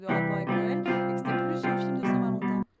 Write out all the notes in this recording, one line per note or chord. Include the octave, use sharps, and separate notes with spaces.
C2 C3 E3 G3
C3 G3 C4 F4
C3 G3 C4 F4
C3 G3 C4 F4
C3 G3 C4 F4
C2 B2 G3
B2 G3